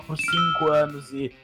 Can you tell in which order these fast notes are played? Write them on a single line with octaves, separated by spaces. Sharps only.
E7 D7 F6 G7 E6